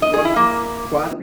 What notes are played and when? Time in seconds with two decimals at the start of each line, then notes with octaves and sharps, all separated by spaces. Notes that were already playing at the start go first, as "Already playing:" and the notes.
0.02 D#5
0.14 G#4
0.25 E4
0.36 A#3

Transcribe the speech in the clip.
próximos quatro